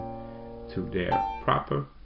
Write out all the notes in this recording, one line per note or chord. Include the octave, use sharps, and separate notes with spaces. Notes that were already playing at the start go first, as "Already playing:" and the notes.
Already playing: A#2 A#3 C#4 G5
G5 A5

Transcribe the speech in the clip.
to their proper